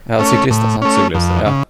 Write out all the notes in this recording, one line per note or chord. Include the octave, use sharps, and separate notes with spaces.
A3 C#4
A2
A3 C#4
F2
C#3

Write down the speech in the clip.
Ja, syklister, sant? Syklister, ja. Ja.